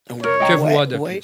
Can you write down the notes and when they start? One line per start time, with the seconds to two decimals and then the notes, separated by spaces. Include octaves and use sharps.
0.23 A#4 C#5
0.40 D#5 G5 A#5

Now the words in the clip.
que vouloir de plus?